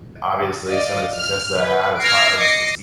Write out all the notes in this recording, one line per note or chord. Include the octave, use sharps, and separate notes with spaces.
D5 D#5 F5
F6
B4
E6 F6 G#6 A#6 C7 D7
D#5 D6 A#6 C7 C#7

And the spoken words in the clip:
obviously some of the successes that I had, it's hard it's, it's